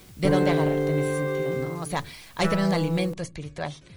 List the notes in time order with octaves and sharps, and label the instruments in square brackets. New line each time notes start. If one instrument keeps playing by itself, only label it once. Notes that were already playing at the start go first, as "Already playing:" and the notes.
[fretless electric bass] D3 [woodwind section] G4 C5
[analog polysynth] E3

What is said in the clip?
de dónde agarrarte en ese sentido, ¿no? O sea, hay también un alimento espiritual